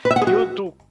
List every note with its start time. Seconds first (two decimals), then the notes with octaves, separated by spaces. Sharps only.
0.05 B4
0.11 E5
0.16 F#5
0.22 G#4
0.27 F#4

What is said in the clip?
e o do